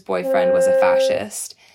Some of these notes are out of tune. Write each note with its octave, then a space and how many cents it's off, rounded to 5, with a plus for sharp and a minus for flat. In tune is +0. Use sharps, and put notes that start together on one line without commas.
C4 +20